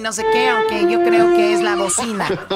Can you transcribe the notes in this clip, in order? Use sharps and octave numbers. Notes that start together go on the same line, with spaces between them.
A4
F4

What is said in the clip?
no sé qué, aunque yo creo que es la bocina.